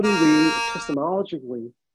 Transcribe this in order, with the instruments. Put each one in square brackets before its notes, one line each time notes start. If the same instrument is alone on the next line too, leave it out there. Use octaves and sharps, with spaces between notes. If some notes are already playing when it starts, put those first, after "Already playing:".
[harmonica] A#3